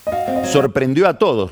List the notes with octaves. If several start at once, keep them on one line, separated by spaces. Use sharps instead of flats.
D#5
F#4 F5
C4
D#5
F#3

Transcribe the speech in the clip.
sorprendió a todos.